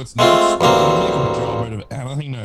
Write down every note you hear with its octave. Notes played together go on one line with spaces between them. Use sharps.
G#3 A3 C4 F4
A1 D2 A#3 C4